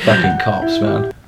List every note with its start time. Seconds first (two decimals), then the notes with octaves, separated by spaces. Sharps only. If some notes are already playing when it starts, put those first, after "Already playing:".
0.10 G6
0.24 F#5
0.62 E4
0.87 G4